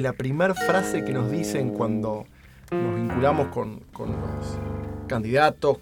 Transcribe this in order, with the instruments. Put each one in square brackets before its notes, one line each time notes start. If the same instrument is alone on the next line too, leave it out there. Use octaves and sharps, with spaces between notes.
[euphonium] G#2 [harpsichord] A#4 F#5
[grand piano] F3
F2
[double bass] G1 D2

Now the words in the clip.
la primera frase que nos dicen cuando nos vinculamos con, con los candidatos,